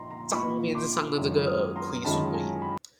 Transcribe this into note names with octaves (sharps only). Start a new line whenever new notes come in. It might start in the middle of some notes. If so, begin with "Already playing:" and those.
Already playing: A#2 F3 A#3 D#4 A#5 C6
A#5 C6
A#2 F3 A#3 D#4 B5 C#6
C6 D6
F#2 D#3 G#3 C#4 F4
D#6 F6
A#5 C6
F#2 D#3 G#3 C#4 F4 A5 B5
G#5 A#5
B5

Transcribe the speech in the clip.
账面上的这个呃亏损而已。